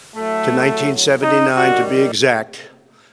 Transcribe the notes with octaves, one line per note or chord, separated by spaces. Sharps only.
A2 F#3 A3
D#4
F#2 D#3 G3 F#4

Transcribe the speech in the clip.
to 1979 to be exact,